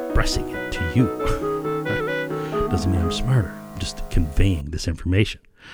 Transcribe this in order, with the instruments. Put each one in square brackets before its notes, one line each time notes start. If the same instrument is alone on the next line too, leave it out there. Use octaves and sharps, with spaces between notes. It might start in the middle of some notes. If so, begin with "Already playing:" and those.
Already playing: [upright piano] B3 E4 [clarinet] C#5
[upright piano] D#4
B2
[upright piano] F#3 [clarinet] B4
[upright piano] B3 [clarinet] B4
[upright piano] D#4 [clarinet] A4
[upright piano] C#4 [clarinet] A4
[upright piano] D#3 [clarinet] G#4
[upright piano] D#3 [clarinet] A4
[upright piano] F#3 [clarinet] B4
[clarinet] A4
[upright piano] C#4 [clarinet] B4
[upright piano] D#3 [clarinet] A4
[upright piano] A3 [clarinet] G#4
[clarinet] B3
[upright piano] G#2
[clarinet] E4
[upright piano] G#2
[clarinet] G#4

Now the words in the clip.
expressing it to you. Doesn't mean I'm smarter. I'm just conveying this information.